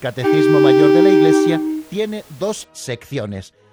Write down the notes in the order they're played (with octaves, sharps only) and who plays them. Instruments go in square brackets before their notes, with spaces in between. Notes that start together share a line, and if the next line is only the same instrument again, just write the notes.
[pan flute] D#4 [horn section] G4